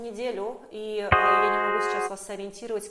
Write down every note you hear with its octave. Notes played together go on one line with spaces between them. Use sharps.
F#4 G#4 C5 D#5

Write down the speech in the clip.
неделю, и а, я не могу сейчас вас сориентировать,